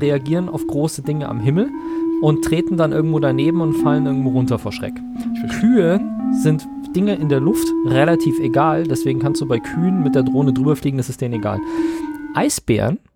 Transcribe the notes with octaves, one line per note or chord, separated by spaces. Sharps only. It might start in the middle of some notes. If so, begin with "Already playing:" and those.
Already playing: D#4
E4
C#4
D#4
E4
C4
B3
A#3
A3
C4
C#4
D4
E4
D#4
C#4
B3
C4
D#4
E4
D#4
D4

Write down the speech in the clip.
reagieren auf große Dinge am Himmel und treten dann irgendwo daneben und fallen irgendwo runter vor Schreck. Kühen sind Dinge in der Luft relativ egal, deswegen kannst du bei Kühen mit der Drohne drüber fliegen, das ist denen egal. Eisbären,